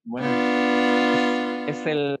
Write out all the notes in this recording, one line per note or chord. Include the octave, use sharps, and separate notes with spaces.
B3 D4 F4